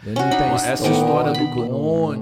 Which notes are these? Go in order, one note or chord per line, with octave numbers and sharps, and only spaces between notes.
C#4 F#4
D4 D#4 B5
D#3 B3 D6
B5